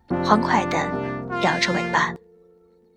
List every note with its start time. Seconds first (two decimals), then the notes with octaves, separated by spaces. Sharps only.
0.10 F1 F2 F3 C4 D4 F4
0.50 D4
0.90 C2 C3 A#3
1.30 F4
1.71 F1 F2 F3 A#3